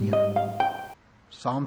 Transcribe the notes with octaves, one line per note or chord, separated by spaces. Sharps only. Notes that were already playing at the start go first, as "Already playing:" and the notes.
Already playing: G#2 G3
D#5
F5
G5